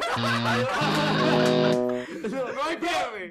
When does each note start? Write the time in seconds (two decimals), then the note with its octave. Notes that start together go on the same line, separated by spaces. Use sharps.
0.17 A#2
0.82 D#3 G#3
1.16 B2